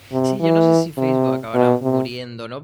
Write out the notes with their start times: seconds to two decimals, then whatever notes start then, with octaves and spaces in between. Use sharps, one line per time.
0.12 C3
0.40 E3
0.97 C3
1.54 B2
1.82 C3